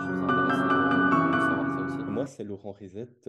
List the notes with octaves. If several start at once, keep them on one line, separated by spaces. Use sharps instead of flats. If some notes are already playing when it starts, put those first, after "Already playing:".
Already playing: F#2 C#3 D6 F#6
F#3
C#3 D6 F#6
F#3 E6 G6
F#2 D6 F#6
F#2 D6 F#6
E3 C#6 E6
C#3 D6 F#6